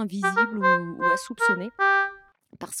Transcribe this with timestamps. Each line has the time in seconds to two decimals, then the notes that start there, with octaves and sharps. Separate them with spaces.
0.24 G4
0.37 A#4
0.63 C5
1.02 C5
1.41 A#4
1.80 G4